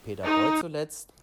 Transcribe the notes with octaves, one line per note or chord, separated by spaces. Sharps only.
D#4